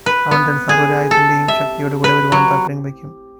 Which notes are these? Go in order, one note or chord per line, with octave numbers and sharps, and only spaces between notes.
B4
B3
G#4
A4
E5
B4
F#3